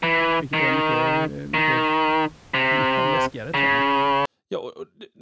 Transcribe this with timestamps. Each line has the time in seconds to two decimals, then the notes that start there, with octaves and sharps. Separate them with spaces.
0.03 E3
0.54 D#3
1.54 D#3
2.54 C3
3.54 C#3